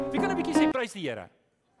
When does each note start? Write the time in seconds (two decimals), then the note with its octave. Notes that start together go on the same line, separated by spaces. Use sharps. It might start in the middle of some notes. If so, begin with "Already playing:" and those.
Already playing: C3 C#4
0.17 F2
0.55 D#4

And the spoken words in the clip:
Wie kan 'n bietjie sê prys die Here?